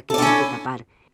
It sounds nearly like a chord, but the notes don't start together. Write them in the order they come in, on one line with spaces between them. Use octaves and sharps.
A4 D5 D4 C#4 E4